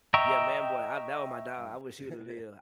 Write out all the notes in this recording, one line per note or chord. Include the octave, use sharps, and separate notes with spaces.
D#5 E5 G5 A#5 C#6